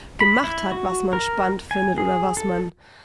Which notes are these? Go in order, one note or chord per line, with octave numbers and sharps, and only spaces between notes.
B5
E4
F#4
A#4
G#5
G#4
A4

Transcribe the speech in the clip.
gemacht hat, was man spannend findet oder was man